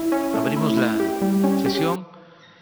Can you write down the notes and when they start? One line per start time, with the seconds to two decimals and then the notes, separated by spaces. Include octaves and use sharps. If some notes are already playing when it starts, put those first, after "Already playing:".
Already playing: E4
0.12 C#4
0.34 A3
0.56 E4
0.77 E4
1.00 G4
1.22 G3
1.44 C#4
1.66 G4